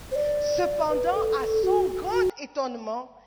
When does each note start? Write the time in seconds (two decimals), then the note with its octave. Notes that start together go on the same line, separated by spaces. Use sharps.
0.11 C5
0.15 D5
0.89 B4
1.14 A4
1.38 A4
1.63 F#4
2.13 F#4